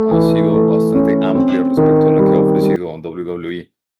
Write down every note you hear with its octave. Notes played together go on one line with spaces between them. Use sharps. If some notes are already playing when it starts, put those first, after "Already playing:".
Already playing: A3
E3
A3
C#4
C4
D#3
G3
G3